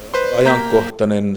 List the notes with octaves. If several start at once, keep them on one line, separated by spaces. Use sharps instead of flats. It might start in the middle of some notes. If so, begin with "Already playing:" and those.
B4 C5 C6
A#3 A#5 G6 B6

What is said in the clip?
ajankohtainen.